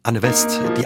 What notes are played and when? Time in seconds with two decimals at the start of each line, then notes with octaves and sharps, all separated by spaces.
0.24 A#3 D#4
0.64 F3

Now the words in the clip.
Anne West, die